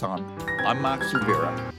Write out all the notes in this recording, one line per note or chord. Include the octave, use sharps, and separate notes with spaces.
G3
E3
A#6
C4 G#6
E3
G3 G#6
F6
A#2
C#6
C4